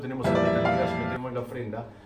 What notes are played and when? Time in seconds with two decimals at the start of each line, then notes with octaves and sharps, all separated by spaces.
0.24 F2 E3 G3 A#3 E5
0.35 D5
0.45 E5
0.65 F5